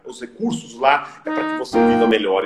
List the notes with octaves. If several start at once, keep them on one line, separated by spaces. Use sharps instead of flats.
D#4
A#3 D#4 F4 A#4 G5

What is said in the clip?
Os recursos lá é para que você viva melhor.